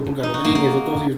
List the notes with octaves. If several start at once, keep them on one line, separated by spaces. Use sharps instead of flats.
D#4
F#4
A#3
A#3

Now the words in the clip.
Pulga Rodríguez, de todos ellos?